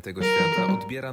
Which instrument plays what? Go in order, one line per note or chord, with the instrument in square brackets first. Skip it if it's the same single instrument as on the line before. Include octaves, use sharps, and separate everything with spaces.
[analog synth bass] F#3 [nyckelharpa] A#4
[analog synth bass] F#3
E3
F#3
G3